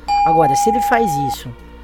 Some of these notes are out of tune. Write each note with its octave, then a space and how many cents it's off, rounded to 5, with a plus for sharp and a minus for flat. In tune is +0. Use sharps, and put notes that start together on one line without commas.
G#5 -35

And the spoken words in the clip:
Agora, se ele faz isso,